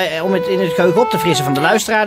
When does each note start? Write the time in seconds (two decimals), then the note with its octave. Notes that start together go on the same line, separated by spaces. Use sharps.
0.22 B4
0.96 A4
1.34 F#4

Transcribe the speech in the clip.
om het in het geheugen op te frissen van de luisteraar.